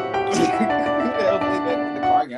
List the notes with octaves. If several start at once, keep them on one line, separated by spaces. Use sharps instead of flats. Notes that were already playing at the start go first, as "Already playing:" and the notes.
Already playing: A2 F#3 C4 F#4 G4 E5 F#5
G4 G5
F#4 F#5
E4 E5
D4 D5
D5
E5
D5
E5
D4 D5
D4 D5
F#4 F#5